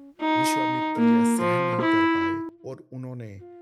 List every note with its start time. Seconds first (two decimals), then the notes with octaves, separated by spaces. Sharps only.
0.22 D#4
0.97 A#3
1.40 F3
1.81 E4